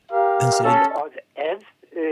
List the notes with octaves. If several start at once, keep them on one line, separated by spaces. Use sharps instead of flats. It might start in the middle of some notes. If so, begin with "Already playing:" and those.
G4 A#4 F5
C#4 A4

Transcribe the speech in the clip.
Ön szerint... Most az, ez